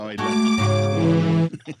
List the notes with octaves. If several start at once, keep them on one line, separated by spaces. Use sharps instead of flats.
G#3 A3 F#4 D6
G#2 C#3 F#4
E3